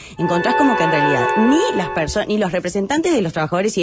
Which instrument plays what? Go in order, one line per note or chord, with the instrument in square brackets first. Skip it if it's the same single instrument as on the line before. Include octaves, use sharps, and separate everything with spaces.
[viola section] F#4 G#4 B4 C#5 A5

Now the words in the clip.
encontrás como que en realidad ni las personas, ni los representantes de los trabajadores y